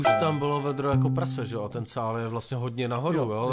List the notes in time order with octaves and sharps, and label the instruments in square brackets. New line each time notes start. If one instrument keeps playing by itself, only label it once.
[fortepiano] E5 G5
[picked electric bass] C3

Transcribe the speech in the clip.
už tam bylo vedro jako prase, že jo? A ten sál je vlastně hodně nahoru, Jo, jo, jo?